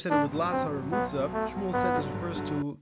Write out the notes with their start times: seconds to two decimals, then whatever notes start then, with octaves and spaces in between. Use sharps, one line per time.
0.11 A1 D4
0.32 G2 F#3
0.51 A1 C4
0.72 G2 F#3
0.92 B1 B3
1.13 B2 F#3
1.33 B1 A3
1.54 B2 F#3
1.74 G1 B3
1.95 G2 D3 F#3
2.14 G1
2.35 G2 D3 F#3